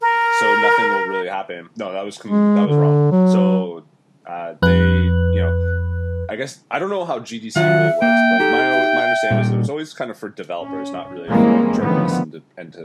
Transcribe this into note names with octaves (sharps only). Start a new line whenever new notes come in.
A#4
G#3
D3
F#3
F2 B4 F#6
D#3 F#3 F4 E5 F#5
A#3 G5
D#4 G4 A4
E5
A#2 G3
C#4
E3 G3 G#3 A#3 C4 C#4
D3 D#3 F3 A3 B3